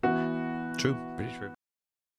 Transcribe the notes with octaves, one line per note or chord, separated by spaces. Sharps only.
E3 B3 E4 F#4 B4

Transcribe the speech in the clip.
True. Pretty true.